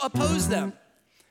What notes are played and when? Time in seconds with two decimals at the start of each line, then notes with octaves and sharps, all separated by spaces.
0.14 B2
0.23 F2
0.31 F#3
0.40 E2
0.49 G3